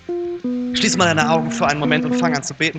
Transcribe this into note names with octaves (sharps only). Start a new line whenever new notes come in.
F4
B3
G#2
A#3
B3
B3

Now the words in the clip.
Schließe mal deine Augen für einen Moment und fang an zu beten.